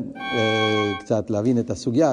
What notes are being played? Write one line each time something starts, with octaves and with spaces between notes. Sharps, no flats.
G5 C#6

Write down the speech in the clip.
אה, קצת להבין את הסוגיה.